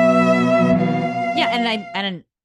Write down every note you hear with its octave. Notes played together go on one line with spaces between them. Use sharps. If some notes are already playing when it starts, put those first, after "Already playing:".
Already playing: B2 F#3 B3 E5
F5